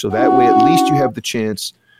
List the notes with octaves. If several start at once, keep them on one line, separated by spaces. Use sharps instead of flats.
C#4 D4 E4 F#4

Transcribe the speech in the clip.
So that way, at least you have the chance